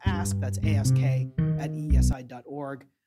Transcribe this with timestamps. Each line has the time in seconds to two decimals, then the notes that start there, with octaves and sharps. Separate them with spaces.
0.06 G2
0.63 G#2
0.85 C3
1.38 D#3
1.90 B1